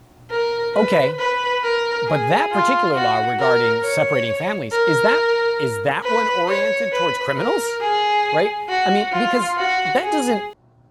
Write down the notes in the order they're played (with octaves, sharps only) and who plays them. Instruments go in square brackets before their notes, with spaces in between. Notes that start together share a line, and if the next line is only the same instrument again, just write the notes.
[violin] A#4
B4
B4
A#4
G#4
F4
F#4
A#4
C#5
A#4
B4
C#5
B4
A#4
G#4
F#4
F4
F#4
G#4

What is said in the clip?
Okay, but that particular law regarding separating families, is that is that one oriented towards criminals? Right? I mean, because that doesn't